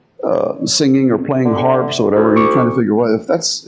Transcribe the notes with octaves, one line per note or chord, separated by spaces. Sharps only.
D3
D2
C#6 D6